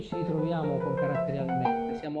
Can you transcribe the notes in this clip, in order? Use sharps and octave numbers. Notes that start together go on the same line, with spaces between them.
F3 A4
F3 B4
F3 A#4
B4
F3
C5
F3 E5
F3
F#5
A#3 G5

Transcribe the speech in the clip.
ci ritroviamo con caratterialmente, siamo